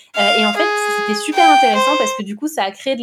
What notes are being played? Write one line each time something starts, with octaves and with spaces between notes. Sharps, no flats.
F5
G#4
G5
C5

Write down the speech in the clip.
Euh, et en fait, c'était super intéressant parce que du coup, ça a créé de